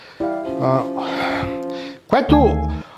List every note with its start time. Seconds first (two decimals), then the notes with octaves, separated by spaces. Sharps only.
0.20 G3 E4 G4 F5
0.45 F3 C#4
2.29 D2 D#3 A3 A4 F5 G#5